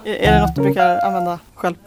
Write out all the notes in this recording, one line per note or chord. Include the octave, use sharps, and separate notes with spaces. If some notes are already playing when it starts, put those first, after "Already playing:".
C#2 E3 F#5
C#3 C#4 A#4
F5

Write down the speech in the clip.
Är är det något du brukar använda själv?